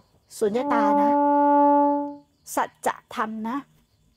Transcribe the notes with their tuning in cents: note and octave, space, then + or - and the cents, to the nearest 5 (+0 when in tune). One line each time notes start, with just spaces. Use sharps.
D4 -35